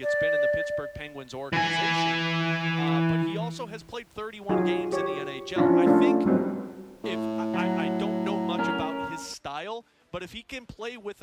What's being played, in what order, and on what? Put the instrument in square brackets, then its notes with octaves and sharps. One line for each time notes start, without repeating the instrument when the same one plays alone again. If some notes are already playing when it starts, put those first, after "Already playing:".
[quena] D5
[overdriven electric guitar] E3 G#5
[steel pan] F#3 D#4 F4 G#4
G4 C#5
F3 C#4 D4 E4 F4
A3 C#4 D4 F4
F#3 G3 C4 D#4 B4
[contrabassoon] A2
[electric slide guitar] F#3
C#4 A#4